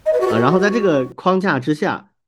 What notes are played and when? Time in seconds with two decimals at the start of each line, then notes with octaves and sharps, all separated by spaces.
0.05 D#5
0.13 B4
0.20 F#4
0.27 A4
0.34 F#4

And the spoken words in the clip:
啊，然后在这个框架之下